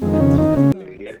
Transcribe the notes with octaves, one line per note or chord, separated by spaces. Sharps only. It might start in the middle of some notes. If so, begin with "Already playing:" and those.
F2 D#3 G#3
D#4
C#3 C#4
D#3 D#4
C#3 C#4